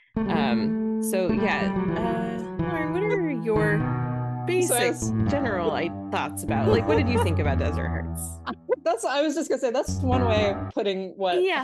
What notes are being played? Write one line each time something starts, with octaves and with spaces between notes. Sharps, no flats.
A3
G3
A3
A3
G3
G3
F#3
E3
F#3
E3
D#3
B2
A2
F#2
G2
A2
G2
F#2
E2
F#2
F#2
G2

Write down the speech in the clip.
Um so yeah, uh Lauren, what are your basic so general I, thoughts about like what did you think about desert hearts that's i was just gonna say that's one way of putting what yeah.